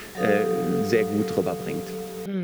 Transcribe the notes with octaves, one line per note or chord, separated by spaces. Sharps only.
F#3 G4 A4 F5 D#6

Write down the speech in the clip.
äh, sehr gut rüberbringt.